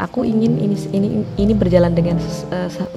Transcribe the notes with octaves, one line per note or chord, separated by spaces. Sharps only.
C#3 G3 A#3
D#3
G#2 B2 F3
B1
D3 E3 G#3